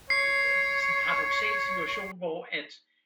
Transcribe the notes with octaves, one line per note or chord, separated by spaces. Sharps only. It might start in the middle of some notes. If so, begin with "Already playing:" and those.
C#5 C7